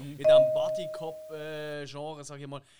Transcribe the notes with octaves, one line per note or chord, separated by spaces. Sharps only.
D#5